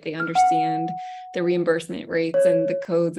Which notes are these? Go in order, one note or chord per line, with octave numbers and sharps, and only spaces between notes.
F6
F#5
C#5